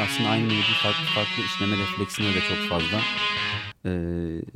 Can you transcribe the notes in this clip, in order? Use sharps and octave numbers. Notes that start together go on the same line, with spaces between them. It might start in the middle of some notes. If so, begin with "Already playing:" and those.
Already playing: C#3
E3
F#3
E3
F#3
G#3
B3
G#3
G#3
G#2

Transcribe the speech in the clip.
Aslında aynı melodiyi farklı farklı işleme refleksine de çok fazla e,